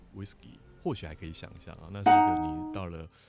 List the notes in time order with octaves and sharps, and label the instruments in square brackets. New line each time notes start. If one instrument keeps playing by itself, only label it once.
[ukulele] D#4 F#5 A#5